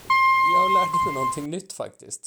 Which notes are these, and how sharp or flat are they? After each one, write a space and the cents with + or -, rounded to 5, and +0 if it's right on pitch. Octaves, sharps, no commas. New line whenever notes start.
C6 +20
C6 +5